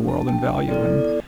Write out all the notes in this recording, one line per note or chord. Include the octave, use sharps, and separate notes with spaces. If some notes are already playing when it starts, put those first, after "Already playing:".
Already playing: A3 D4 G4
A5
G5
B3 E4 A4 D5
D5
D5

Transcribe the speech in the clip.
world and value. And